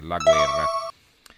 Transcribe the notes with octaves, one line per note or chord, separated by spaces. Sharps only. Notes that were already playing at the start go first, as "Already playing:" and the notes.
E6
E5
D6
C#6